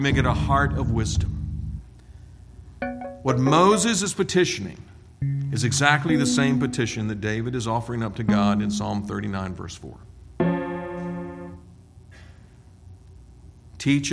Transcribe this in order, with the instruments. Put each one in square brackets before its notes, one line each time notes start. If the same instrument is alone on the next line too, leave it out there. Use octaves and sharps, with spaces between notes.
[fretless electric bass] A#1 D#2 G#2 D3
[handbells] B3 C#5 F#5 F#6 A6 D7
C#5 F#5
A4 B4 D#5
C4 F4 G4 G#4 C#5 F#5
A4 D5 E5
[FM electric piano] C#3
B3
[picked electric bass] G#3
[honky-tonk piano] F3 C#4